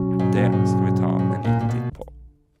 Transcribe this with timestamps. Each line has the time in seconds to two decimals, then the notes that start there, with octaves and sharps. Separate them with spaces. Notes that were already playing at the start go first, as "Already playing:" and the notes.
Already playing: B2 F#3 C#4 F#4
0.19 G#2
0.35 A#2
0.52 G#2
1.19 G#2
1.44 A#2
1.61 A#2
1.69 B2